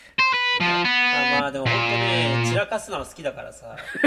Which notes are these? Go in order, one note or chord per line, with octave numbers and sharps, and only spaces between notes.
C5
B4
F3
B3
A#2